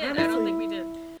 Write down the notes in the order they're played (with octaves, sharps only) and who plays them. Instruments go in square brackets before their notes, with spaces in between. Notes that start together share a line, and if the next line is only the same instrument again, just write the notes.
[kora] E4